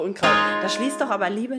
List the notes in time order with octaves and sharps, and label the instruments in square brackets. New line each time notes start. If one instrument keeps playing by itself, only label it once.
[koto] G#3 D#4 F4 C#5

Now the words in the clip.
Unkraut. Das schließt doch aber Liebe